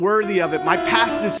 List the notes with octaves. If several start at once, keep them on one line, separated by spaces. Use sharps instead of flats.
F4
F#4
F4
E4
F4
E4
D4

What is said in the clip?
worthy of it. My past is